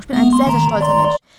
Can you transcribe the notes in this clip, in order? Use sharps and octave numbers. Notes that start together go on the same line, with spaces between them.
A3 B3
C6
D#3 A#5
D5 A#5 C6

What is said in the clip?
Ich bin ein sehr, sehr stolzer Mensch.